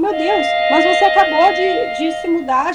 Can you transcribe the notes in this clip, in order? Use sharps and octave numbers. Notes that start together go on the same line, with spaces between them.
D#5 F5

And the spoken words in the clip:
meu Deus, mas você acabou de, de se mudar,